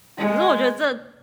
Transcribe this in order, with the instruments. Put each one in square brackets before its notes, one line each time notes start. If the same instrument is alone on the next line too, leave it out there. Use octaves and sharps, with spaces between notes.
[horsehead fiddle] G#3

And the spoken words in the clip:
可是我觉得这